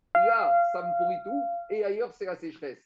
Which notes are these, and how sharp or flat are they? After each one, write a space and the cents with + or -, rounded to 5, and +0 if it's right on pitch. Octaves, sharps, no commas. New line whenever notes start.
F5 -20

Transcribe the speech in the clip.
Là, ça me pourrit tout et ailleurs, c'est la sécheresse.